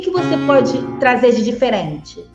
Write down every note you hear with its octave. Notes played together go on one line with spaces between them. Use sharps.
C#3 C#4
B2
A#2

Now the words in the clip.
que você pode trazer de diferente?